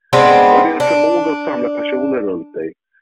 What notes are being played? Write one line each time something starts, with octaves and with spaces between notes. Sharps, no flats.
G#3 B3 C4 D4
D4